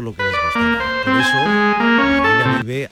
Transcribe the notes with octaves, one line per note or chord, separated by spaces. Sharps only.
B4
D5
A#3
C5
C4
G#5
G#3
A#3
C#4
A4
C3